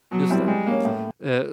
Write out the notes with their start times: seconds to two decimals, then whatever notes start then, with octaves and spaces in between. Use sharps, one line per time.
0.11 B2 F#3
0.30 G3 C4 E4
0.48 G3 G#3
0.66 A#3 C#4
0.85 A2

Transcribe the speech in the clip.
just det. Eh,